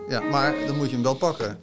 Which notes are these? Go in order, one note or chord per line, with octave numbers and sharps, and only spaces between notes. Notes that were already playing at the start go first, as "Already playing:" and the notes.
Already playing: G#4
D#4
C5
C#5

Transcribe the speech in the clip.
ja. maar dan moet je hem wel pakken.